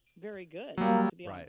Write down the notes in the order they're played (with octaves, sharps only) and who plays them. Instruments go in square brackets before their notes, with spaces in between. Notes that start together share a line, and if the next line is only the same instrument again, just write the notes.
[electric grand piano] F#3 G3 [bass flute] A#3